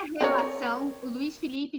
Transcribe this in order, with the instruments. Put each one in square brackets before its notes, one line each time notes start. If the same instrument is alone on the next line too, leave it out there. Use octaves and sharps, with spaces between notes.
[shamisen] C4 A#4 C#5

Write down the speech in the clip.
a relação? O Luiz Felipe